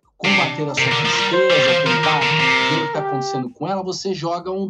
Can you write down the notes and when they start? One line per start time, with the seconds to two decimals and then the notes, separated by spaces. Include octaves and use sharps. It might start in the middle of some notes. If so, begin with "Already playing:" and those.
0.24 C3 D4
0.78 C3 A#4
0.92 D3
1.05 F3
1.19 G3
1.33 C5
1.50 G3
1.68 F3
1.87 F3 A#4
2.04 D3
2.22 D3
2.40 C3
2.95 G4